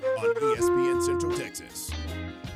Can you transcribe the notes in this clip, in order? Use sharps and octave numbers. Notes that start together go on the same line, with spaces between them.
C5
A#4
A#4
A4
F4